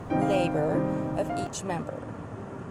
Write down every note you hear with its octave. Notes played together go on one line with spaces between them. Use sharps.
C3 D#3 G3 C4 D#4 G5
F5
G5
C3 D#3 G3 C4 D#4
F5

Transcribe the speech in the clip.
labor of each member.